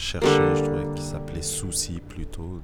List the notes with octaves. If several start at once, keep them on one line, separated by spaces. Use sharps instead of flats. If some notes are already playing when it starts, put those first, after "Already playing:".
D3 G3 A#3